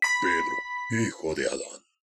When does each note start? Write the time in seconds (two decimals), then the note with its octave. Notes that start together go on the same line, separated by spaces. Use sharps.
0.02 B5 B6